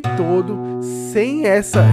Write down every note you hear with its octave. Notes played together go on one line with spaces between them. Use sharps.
B2
A2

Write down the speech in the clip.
todo sem essa